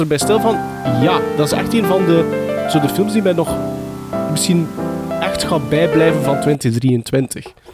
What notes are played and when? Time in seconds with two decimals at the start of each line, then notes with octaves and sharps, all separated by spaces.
0.21 E2 C3 G3 C4 F5
0.37 G5
0.54 G5
0.85 G2 E3 A3 D4 E5
0.95 G5
1.02 A#4
1.11 A4
1.51 G2 D3 G3 A#3 D4
1.84 G4
1.99 A4
2.16 G2 D3 A3 A4
2.33 C5
2.49 D5
2.57 E5
2.65 F5
2.74 G5
2.81 A#2 G3 D4 F5
3.47 E2 C3 G3 D4 E5
4.13 A2 G3 C4 E5
4.77 F2 E3 G3 C4
5.11 E5
5.26 D5
5.42 E2 D3 A3 D4
5.75 D5
5.83 A#4
5.92 A4
6.00 A#4
6.08 D3 F3 A3 C4 C5
6.24 E5
6.33 F5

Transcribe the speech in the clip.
erbij stil van... Ja, dat is echt een van de, zo de films die mij nog misschien echt gaat bijblijven van 2023.